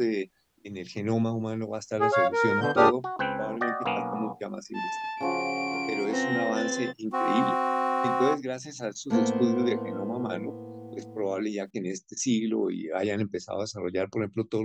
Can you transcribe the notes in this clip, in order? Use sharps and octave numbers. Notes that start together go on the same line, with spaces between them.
G#4
C#5 F5
A#4
B2 D3 G6
G#2 C#3 D4 G4 D#6 F6
F#4
C#2 C4 B4 G5
F#4 D5 D#5 G5
B1 A#3 B3 C#4
A5
C#3 F3 F#4 D7
A#4
C4 B4 A#6
C4 A6
C4 F#4
A2 A#3 B3 C5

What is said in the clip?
Eh, en el genoma humano va a estar la solución a todo, probablemente falta mucha más investigación. Pero es un avance increíble. Entonces, gracias a esos estudios de genoma humano, pues probable ya que en este siglo y hayan empezado a desarrollar, por ejemplo, todos